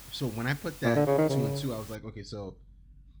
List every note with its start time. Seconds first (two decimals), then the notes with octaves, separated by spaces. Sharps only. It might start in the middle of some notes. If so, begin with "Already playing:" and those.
0.84 A#2
0.95 D3
1.07 C#3
1.18 D#3
1.29 C#3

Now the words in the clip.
So when I put that two and two, I was like, okay, so